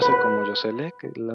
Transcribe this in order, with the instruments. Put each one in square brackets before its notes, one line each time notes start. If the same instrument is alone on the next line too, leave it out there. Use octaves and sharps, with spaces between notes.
[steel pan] B4